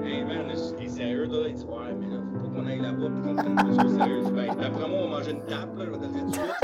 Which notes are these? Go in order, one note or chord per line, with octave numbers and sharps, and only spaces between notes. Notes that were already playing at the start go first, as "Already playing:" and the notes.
Already playing: G2 E3 A3
G1
E3
E2
E1
B2
E1
E1
E2
G3
C4
C3
C3
C4
G3
D4
G3
B2
G3
G3
G3
A1
A1
A1
A2
A2
A2
F#2
F#2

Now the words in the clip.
Hey man, t'es sérieux, là? Il dit, ouais, mais là, faut pas qu'on aille là-bas et qu'on prenne pas ça au sérieux. D'après moi, on va manger une tape, là, je vais te le dire tout de suite,